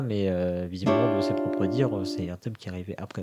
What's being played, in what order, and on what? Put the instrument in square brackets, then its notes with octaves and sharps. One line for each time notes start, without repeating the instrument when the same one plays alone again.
[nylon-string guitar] D4 E4 F4 G4 C#5